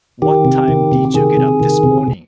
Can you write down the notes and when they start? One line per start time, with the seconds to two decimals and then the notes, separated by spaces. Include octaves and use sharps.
0.22 D#3 G4
0.45 C3
0.68 D#3
0.92 C3
1.14 D#3 G#4
1.37 C3
1.60 D#3
1.83 C3